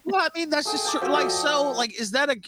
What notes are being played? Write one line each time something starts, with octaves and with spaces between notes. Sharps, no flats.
A3 G#4 G5
G5 A5 D6
F3 F#4 E5 G5
A4 D5 D#5 G5
D5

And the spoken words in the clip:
Well, I mean, that's just true. Like, so, like, is that a?